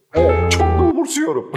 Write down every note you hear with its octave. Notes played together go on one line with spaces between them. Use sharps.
E2 G#4
A4
F2 G#4
E2 G4